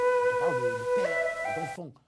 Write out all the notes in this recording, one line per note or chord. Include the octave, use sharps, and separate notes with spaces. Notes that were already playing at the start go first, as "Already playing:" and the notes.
Already playing: B4
B4
E5
E5
G5
G5